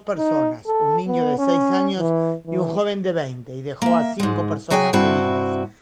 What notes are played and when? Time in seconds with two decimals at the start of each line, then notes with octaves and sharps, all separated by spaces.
0.18 D#4
0.67 A4
1.07 B3
1.39 C#4
1.98 E3
2.46 E3
3.82 A#3 E5
4.20 G#2 G#3
4.70 F#3 F#4 G#4 G5 G#5
4.93 G2 C3 C4 E4 F#4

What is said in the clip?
personas, un niño de 6 años y un joven de 20, y dejó a cinco personas heridas.